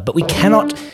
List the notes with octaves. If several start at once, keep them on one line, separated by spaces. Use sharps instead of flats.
E3
D3
G3
D4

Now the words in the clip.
But we cannot,